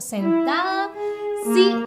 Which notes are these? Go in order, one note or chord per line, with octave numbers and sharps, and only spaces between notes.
E4
G#4
A#3